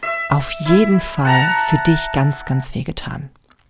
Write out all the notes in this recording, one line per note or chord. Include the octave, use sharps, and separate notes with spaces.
E5
E4
F#5 A5 A#5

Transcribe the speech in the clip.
auf jeden Fall für dich ganz, ganz viel getan.